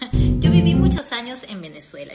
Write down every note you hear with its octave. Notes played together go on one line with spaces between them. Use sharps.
F#1 B1
F#2 E3 F3 A3
C#2 C3 F#3 C4